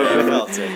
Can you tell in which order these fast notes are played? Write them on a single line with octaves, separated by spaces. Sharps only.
D5 F4 B3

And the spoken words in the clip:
they felt it.